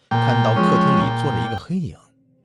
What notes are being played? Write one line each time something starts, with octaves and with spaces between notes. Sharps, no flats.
A#2 G5
F3 G#3 C#4
A#2